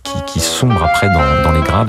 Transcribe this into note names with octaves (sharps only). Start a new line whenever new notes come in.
C#4
E2
G4
F5
C4
E4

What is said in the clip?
qui, qui sombre après dans, dans, les graves